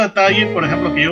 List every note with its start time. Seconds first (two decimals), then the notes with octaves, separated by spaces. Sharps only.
0.25 A2 G#4 A#4
0.61 D#2 A#2 D4 D#5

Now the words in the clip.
detalle, por ejemplo, que yo